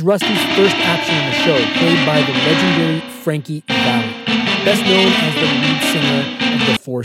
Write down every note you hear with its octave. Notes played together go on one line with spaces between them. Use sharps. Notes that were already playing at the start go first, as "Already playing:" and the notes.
D#4 F4
D4 E4
D#4 F4
D#4 F4
D4 E4
D4 E4
D4
C#4 D#4
C#4 D#4
C4 D4
C#4
C4 D4
C4 D4
B3 C#4
A#3 C4
A3 B3
G3 A3
G#3 A#3
B3
A#3
A3 B3
D4
B3 C#4
C4 D4
C#4 D#4
B3 C#4
A#3 C4
A3 B3